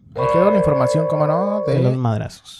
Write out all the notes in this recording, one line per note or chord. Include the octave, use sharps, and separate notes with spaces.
A#4 C5 D5 B5 C#6